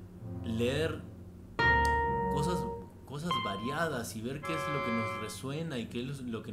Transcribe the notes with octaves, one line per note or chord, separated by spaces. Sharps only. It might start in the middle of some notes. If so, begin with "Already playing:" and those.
F2 A2
A1 D2 C3 A#4
C#2 F#3
C6
F#4 C#5 G#5 C6 D6 E6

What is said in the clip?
leer cosas cosas variadas y ver qué es lo que nos resuena y qué es lo que